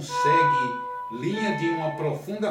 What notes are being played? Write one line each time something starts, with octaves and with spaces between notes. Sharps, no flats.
B4
A4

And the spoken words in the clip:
segue linha de uma profunda